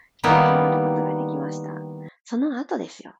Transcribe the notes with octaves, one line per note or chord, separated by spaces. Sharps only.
D#3 G3 A#3 B3 D#4 E4